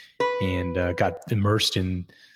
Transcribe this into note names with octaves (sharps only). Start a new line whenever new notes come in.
B4